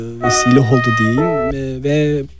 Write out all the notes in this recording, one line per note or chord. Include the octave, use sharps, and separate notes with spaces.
F#4 D#5
D#5
A4 E5